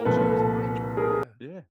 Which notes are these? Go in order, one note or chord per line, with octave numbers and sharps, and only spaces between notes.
A#4
C2 A#2 F3 A4 B4
G#4 A#4